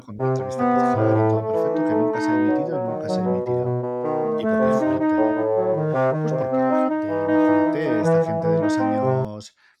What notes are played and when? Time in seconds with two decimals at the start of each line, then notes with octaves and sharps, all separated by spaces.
0.20 C3
0.39 C3
0.58 B3
0.77 C3
0.96 A2
1.15 A3
1.34 A3
1.53 E3
1.73 D#4
1.92 A3
2.11 D#4
2.30 B2
2.48 F#3
2.68 F#3
2.88 D#3
3.06 F#3
3.25 B2
3.45 B2
3.64 B2
3.83 B2
4.02 D#3
4.22 A3
4.41 A3
4.60 C3
4.78 D#4
4.98 D#4
5.17 A2
5.35 A2
5.55 F#3
5.74 D#3
5.93 C3
6.12 D#3
6.31 C3
6.51 C4
6.70 D#4
6.89 D#4
7.09 E3
7.27 D#4
7.47 E3
7.66 E3
7.84 D#4
8.03 E3
8.23 E3
8.42 E3
8.61 D#4
8.80 C4
9.00 C3